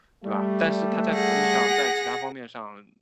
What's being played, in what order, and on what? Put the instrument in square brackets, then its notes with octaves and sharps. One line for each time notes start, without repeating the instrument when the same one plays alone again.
[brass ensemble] G3 A3
[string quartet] G#4 F#5 A#6